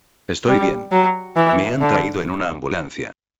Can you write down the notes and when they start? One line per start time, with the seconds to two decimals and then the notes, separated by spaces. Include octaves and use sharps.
0.48 G3
0.92 F#3
1.36 E3
1.81 D3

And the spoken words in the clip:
Estoy bien. Me han traído en una ambulancia.